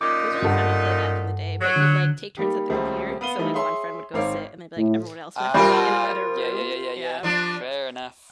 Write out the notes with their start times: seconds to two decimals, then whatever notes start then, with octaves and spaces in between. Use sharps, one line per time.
0.01 F#2 A#2 D#4 D6
0.42 G2 A4 F#5
1.61 F#3
1.76 D3 F#6
2.37 G3 A#3 D#4 G4
2.70 D#1 C#2 G3 A3 G#4 C5
3.21 B3 F5 D#7 G7
3.38 E3 G3 A3 D#4
3.54 G#4 C#5 E5 C6
4.13 G#1 G#2 C4 C#5 F5 D6
4.77 A2
5.54 G3 C4 F4 A#4
7.23 F3 D4